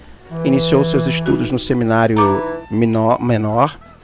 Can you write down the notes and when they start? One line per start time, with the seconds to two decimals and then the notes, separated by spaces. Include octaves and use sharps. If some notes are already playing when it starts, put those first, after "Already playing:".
0.30 E3
1.26 D#4 F#4
2.17 E3 D#4 E4 A#5 D6